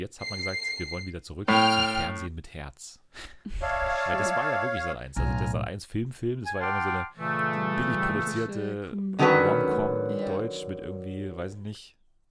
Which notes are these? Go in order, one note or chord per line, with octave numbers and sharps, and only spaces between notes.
C7
A2 G5 F6
C#5 D5 E5 F5 A5
B1 A2 G#5 A#5 F6
G#5
F#5 G5 A5 C6 D6 F6
A#2 C#3 E3 A3
D3 D#3 F#3 C#4 F#4 B4